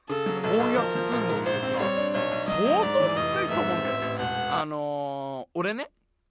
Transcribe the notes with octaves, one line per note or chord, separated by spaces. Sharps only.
C#3 A4
F#3
B1 A4
B1
F3 A#4
F3
A#1
G#2
A#1 C5
C4
G3 C#5
D4
B1 C#5
B1
F#3 D#5
D2
G#2 D5
E3
F1 D#5
F1
G#2 E5
C4
A1
A1
E1 F#5
E1